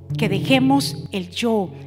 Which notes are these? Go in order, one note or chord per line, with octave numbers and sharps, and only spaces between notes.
D3
E3
C3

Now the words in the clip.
Que dejemos el yo,